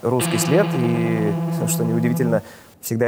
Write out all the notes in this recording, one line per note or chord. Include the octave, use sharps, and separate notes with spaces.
E3 F3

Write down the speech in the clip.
русский след и, что неудивительно, всегда